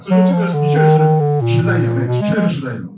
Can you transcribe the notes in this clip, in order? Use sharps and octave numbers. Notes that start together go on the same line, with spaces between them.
F#3
F3
D3
D#3
D#3
D3
A#2
A#2
B2
G#3
G#3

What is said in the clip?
所以说，这个的确是时代眼泪，确实时代眼泪。